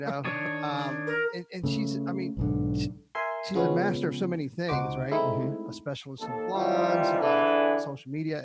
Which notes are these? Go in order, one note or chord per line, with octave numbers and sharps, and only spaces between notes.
D#3 D4 C#5
A#4
C#3 A3
B1 G#2 D3
A#4 E5 G#5 C6
C#3 F3 G#3 B3 C#4
C#2 D#4 F#4 C5 D6
G#3 A3 C4 D#4 E4
D#2 A4
D#3 E3 G3 G#3 C4 F4
D3 E3 D4 G#4 A4